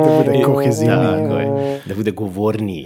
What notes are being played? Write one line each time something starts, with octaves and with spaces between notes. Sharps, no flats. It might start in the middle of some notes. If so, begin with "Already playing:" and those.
Already playing: D#3
C#3
D#3
C#3